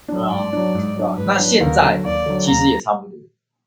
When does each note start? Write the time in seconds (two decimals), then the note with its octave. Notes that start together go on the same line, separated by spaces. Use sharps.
0.08 F#3 D4
0.30 G#2 D5
0.53 F#3 D4
0.75 G#2
0.96 F#3 D4
1.17 G#2 B4
1.39 F#3 D4
1.60 D#2 A#4
1.82 D3 F#3
2.04 D#2 D5
2.26 D3 F#3
2.47 D#2 A#5